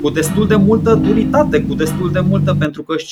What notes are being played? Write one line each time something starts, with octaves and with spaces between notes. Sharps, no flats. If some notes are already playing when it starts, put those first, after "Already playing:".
Already playing: D4 F4
G1
F2 D#3 G3
G1 D4
F2 D#3 G3 D4
A1 C4 D#4
A2 G3
A1
A2 G3
G1
G2 D3 F3
G1
G2 D3 F3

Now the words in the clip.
Cu destul de multă duritate, cu destul de multă, pentru că